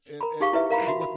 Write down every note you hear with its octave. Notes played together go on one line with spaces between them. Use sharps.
A#4 A#5 B5
D#4 G4 G#4 F5 C#6
E4 B4 E5
A#4 F5 A#5 B5
F#4 E5 B5
B5